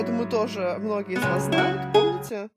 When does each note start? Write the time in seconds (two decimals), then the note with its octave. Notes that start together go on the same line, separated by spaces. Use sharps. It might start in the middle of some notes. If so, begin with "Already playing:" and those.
Already playing: G#2 F#3 E4 C#5
1.16 B3
1.22 C#2 C#3 F#3 G#3 C#4
1.52 E4
1.58 F#4
1.94 G#4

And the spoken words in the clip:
я думаю, тоже многие из вас знают. Помните?